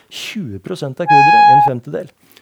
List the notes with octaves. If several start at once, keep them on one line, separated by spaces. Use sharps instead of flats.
G#5